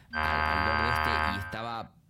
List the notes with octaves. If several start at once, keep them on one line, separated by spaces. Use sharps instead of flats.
D#2 G6